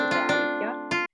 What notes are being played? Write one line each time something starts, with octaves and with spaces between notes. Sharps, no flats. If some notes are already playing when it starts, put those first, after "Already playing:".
Already playing: A3 C4 D4
F4
D4
F4